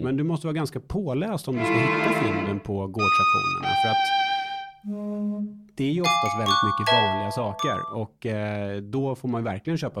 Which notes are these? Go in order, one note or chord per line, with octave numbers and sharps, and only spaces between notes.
D#3 G3 A3 E4 F4
D#6
G5
G#3
F5 G#5 D6
C#7
C#6 D6 F#6
B4 E5 A5 G#6
D6